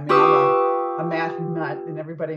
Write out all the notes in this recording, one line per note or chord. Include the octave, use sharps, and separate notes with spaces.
F4 G4 B4 C#6 D#6 E6